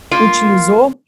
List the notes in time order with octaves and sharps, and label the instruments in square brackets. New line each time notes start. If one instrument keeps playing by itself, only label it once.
[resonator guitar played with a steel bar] A#3 F4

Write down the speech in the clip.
utilizou.